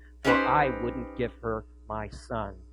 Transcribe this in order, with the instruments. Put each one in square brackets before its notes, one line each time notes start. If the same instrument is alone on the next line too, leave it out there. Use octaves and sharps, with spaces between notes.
[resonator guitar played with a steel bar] C#4 D#4 G4 B4 C5